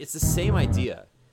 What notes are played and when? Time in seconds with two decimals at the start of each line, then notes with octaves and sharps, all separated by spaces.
0.22 A#1 G2 D#3
0.43 C2 F2
0.56 E1 A1 G2 A#2
0.71 F#2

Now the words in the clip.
It's the same idea.